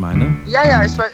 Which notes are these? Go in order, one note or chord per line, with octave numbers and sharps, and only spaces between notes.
D2 D3
E2 D3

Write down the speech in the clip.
meine? Ja, ja, ich weiß,